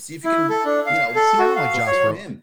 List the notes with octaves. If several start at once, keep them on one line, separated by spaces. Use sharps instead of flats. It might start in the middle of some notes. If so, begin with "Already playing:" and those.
E4
A4
D4
F5
A4
F#4
F5
C#5